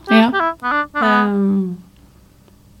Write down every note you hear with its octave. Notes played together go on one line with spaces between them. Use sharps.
G4
G4
E4
B3
D4
D4
B3